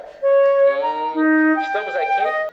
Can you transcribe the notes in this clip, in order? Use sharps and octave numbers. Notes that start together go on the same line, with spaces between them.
C#5
A#5
D#4
G5
D#5